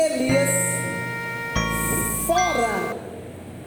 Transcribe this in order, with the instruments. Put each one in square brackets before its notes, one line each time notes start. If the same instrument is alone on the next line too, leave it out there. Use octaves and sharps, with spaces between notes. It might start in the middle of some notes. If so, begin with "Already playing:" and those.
[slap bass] B2 F3 [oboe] A#4 [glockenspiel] C7
[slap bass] A1 [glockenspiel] C#6 B6 D7
[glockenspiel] D6 G6 C7